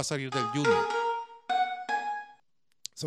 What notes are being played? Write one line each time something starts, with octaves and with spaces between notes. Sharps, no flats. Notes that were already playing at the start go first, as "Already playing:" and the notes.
G#4
A#4
G#4
A#4
F#5
G#5